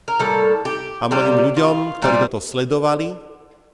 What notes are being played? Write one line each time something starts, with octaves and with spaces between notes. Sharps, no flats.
A#4
A2 G3 A#3 A4
G4
C3 G3 A#3 G4
F4
A#2 G3 C4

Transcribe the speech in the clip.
A mnohým ľuďom, ktorí toto sledovali,